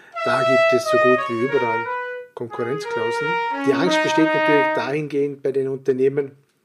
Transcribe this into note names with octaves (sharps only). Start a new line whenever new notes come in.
E5
D#5
C#5
A#4
B4
G#4
A#4
A#4
C#4
D#4
D#4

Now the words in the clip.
Da gibt es so gut wie überall Konkurrenzklauseln. Die Angst besteht natürlich dahingehend bei den Unternehmen,